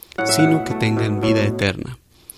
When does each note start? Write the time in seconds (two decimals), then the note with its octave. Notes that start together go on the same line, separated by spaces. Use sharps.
0.18 A2 F#5
0.29 E5
0.39 F#5
0.44 B2
0.70 A3
0.97 B2
1.23 A2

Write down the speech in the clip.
sino que tengan vida eterna.